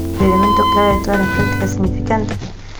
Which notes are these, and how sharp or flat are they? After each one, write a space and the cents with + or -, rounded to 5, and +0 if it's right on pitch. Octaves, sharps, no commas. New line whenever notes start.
C6 -35
B4 +25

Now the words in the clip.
el elemento clave de todas las prácticas significantes,